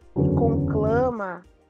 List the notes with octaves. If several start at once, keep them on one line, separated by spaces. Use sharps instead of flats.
F#1 E2 D3 F#3 C#4